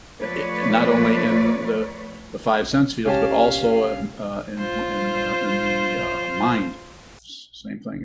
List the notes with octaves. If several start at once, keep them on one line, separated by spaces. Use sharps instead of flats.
F3 A3 B4 C#5 D5
C#2 C#4 G4 F5 A5
F4 C5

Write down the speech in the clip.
It, not only in the, the five sense fields, but also in, uh, in, in, uh, in the uh, mind. Same thing.